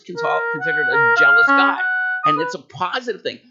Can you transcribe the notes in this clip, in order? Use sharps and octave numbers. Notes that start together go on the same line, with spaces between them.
A#4
F#5
A#4
F5
C#4
F#5
D#6
B4